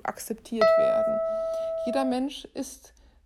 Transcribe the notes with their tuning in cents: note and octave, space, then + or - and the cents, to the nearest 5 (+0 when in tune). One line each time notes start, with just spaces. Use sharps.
E5 -15